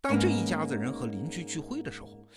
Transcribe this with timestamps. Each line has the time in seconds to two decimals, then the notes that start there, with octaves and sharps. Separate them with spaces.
0.09 G#2 A#3 B3 C#4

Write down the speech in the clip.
当这一家子人和邻居聚会的时候，